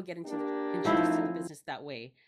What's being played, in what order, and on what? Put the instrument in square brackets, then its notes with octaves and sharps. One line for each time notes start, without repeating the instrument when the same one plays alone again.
[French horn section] A#3 D4 G4
[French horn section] F#2 A3 D#4 [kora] F3 C4 E4